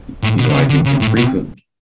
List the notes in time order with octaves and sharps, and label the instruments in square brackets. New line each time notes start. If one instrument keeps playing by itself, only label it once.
[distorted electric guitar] A2
B2
D3
C#3
D3
C#3
A2
B2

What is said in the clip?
you know i think can frequently